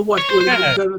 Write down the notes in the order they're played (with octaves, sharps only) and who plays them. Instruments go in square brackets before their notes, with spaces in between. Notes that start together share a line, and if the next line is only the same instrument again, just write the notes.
[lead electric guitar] C#5
C5
C5
A#4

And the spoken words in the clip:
what we yeah. were going